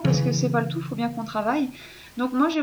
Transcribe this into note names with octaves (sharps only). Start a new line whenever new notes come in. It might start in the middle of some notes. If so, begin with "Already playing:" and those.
C#3 E3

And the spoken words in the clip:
parce que c'est pas le tout, faut bien qu'on travaille. Donc moi j'ai